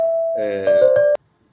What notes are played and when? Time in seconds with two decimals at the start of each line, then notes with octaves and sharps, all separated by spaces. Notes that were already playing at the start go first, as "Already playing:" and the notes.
Already playing: E5
0.67 D5
0.81 C5
0.96 D5